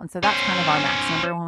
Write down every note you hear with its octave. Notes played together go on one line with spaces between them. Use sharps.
C#4 C5